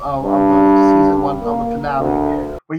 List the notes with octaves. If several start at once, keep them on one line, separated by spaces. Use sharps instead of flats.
G2
A#3
D2